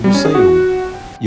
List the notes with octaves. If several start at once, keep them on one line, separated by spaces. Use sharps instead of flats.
G3
C#4
G#4
F#4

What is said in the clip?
do Senhor. E